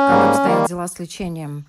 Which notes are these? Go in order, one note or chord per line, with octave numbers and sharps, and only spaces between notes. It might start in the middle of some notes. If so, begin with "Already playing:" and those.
Already playing: C#4
G#2 G3 A#3
D#3 G3 A#3